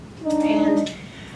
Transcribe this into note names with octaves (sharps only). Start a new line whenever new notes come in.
D4 D#4